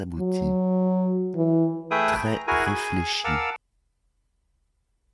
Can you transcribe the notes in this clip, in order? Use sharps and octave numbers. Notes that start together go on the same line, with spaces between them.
F#3
E3
A3 G#4 B4 E5 G5 D#6
A#5
E4 F#4 G#4 A#4 G#5
G#4 G#5
A#4 F5 F#5 A5 D6 E6